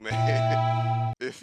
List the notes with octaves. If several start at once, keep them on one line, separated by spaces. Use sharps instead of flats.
A#2 E4 G5